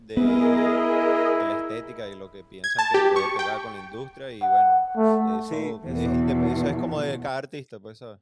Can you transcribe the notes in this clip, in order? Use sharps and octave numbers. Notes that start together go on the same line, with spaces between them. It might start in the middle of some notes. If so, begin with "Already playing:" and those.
B3 E4 G#4 A#4 D#5
G#6
A5
G4
C#6
G5
F#5
A3
E2 B2